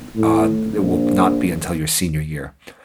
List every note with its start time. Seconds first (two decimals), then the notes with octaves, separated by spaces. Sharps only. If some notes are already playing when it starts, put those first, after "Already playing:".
0.16 A2
0.75 A#1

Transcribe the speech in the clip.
uh, it will not be until your senior year.